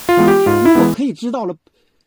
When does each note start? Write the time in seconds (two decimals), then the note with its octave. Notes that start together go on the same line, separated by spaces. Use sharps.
0.09 F4
0.17 E3 G#3 B3
0.28 G4
0.46 G#2 F4
0.65 E4
0.75 E3 G#3 B3